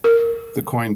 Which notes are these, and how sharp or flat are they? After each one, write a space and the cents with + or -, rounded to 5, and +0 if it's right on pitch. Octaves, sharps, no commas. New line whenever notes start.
A#4 -5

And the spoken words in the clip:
The Coin